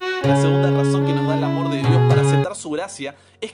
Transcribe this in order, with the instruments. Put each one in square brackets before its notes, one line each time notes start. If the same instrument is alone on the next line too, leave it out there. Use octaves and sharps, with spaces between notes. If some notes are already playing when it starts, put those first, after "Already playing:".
Already playing: [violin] F#4
[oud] C#3 [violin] C#4
[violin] D4
E4
[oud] B2 [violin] G#4
[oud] C#3